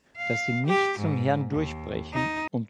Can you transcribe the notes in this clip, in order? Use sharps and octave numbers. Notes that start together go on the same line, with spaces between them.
F5
G4
G#2
D#2
D#4